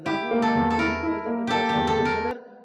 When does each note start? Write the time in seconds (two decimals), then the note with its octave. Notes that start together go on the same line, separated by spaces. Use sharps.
0.06 E4 G4
0.31 A#3
0.42 A4
0.55 E2
0.70 A4
0.78 E4 A#4
1.03 E4
1.26 A#3
1.47 A#3 G4 A4
1.69 G4
1.75 E2
1.87 A4
1.99 E2
2.05 A#4